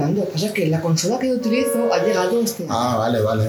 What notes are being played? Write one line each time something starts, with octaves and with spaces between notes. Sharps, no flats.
A#4 C#5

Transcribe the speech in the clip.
que pasa es que la consola que yo utilizo ha llegado este Ah, vale, vale,